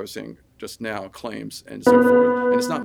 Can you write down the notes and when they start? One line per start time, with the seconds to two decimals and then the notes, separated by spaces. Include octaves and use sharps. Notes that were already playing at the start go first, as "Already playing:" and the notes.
1.86 B3